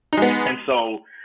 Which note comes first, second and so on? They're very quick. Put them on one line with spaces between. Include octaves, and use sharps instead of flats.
D#4 G#3 B3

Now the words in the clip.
and so